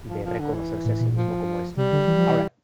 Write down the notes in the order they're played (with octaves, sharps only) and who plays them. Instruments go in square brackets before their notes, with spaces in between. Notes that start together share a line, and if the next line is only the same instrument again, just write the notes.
[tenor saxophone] F3
F3
D3
E3
[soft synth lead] A2
A#2
[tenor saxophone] F3
[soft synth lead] C3 [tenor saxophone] G3
[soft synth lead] D3
E3
F3
E3